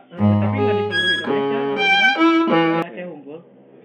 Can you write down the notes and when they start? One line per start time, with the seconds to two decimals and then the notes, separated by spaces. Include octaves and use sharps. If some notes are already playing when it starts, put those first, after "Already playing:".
0.17 G#2
0.56 G#4
0.91 G#6
1.26 C#3
1.78 G5
2.18 E4
2.49 E3